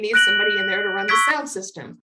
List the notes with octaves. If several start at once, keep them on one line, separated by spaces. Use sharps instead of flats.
F#6 A#6 D7 F#7
C#6 E6 G#6 B6 D7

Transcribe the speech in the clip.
need somebody in there to run the sound system.